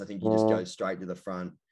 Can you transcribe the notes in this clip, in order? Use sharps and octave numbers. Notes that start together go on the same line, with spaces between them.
A2